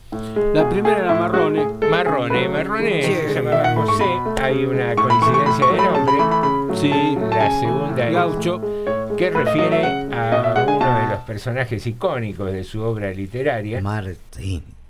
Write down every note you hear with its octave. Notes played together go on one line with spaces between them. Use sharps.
A2
G#3
B2 G#4
A3 G#4
A2 E4
G#3 F#4
A2 G#4
G#3 A4
C#3 G#4
F#3 A3 B4
C#3
E3 G#3
D#3
G#3
D#3 E5
F#5
A3 B5
C#6
B2 B5
A3
C#3
G#3
A2 C#6
B5
E3 A3 C#6
C#6
A2 B5
C#6
F#3 A3
B5
C#3 A5
B5
E3 A3 B5
B5
C#3 B5
F#3 A3
C#3 A5
F#3 A3
A5
C#3 G#5
E3 A3
A2
E3 G#3
A2
G#3
A2 C#5
G#3
A2 B4
D#5
F#3 A3 D#5
E5
C#3 F#5
G#3
B2 D#5
E5
G#3 F#5
G#5
B2 A5